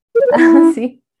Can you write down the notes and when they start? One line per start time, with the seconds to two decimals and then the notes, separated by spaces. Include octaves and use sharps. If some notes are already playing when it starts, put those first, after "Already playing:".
0.15 A#4
0.21 C#5
0.26 B4
0.32 D5
0.38 E4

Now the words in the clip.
ah, sí.